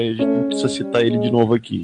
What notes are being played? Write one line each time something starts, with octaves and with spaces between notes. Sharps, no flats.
A3 C#4
G#3
G3
G#3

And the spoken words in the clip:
A gente não precisa citar ele de novo aqui.